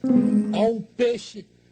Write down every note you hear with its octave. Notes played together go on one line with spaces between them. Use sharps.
C4
B3
G#3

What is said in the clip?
É. Há um peixe